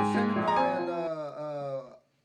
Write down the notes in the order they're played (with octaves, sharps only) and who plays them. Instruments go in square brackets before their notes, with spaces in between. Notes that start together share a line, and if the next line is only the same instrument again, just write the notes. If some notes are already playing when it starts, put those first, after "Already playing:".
Already playing: [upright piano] G#2 [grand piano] G5 G#5
[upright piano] G#3
A#1
[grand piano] A#5
[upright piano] C4 [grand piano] G#5
[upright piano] F3